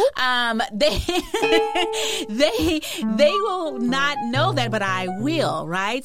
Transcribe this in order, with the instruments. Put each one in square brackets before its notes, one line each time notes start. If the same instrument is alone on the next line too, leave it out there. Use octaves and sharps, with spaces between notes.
[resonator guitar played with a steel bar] A4 G#5
[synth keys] A3
D6
G4
F3
G#5
B2
B2
F#5
C3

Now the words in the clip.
um, they they they will not know that, but I will, right?